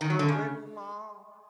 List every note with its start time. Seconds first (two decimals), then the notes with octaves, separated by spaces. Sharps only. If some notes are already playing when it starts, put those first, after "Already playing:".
0.01 D#3
0.10 F#3
0.19 D3
0.28 C#3